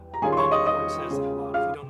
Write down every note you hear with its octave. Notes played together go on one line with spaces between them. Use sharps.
A#5
D#3 G3 C#4 F4 G#4 G#5
C6
C#5 C#6
D#5 D#6
D#5 D#6
C#3 G#3 C#4 F4
F5 F6